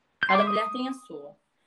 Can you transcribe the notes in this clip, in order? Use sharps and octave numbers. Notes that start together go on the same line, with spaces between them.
G6
C6
D6
E5
D#6